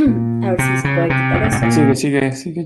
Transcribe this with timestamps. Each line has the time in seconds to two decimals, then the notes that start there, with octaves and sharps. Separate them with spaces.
0.07 A#2
0.59 C3
0.84 C#3
1.10 C3
1.34 F2
1.44 F#2
1.52 G#2
1.62 A#2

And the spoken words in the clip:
a ver si se puede quitar eso. Sigue, sigue, sigue.